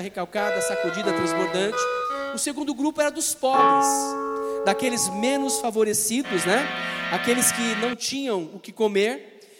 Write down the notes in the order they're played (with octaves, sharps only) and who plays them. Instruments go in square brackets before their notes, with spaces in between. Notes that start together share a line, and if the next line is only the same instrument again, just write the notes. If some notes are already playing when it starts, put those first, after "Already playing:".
[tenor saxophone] B4 [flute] E5
[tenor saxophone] F4
[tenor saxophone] E3 [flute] E4
[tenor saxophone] B4 [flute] D#6
[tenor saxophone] C#4
[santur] C#4 A4
[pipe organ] F3 G3 A3 B3 F4 D#5